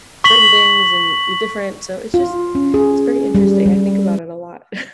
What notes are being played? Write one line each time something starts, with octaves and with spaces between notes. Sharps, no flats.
C#6 B6 F#7
F4
C#4
G#4
G3
G3